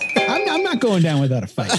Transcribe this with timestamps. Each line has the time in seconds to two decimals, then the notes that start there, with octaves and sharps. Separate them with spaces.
0.01 D#7
0.09 D7
0.16 G4 C5 D#5 G5 C7
0.36 D#7
0.57 D7